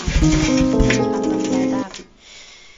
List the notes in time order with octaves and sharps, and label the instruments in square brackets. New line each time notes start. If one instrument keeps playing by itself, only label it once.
[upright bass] C#3
D3
[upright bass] D#3 [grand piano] D#4
[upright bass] D3
C#3
[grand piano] C4
[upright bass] C3
[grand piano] A3
[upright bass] B2
[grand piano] G#4
D#4
C4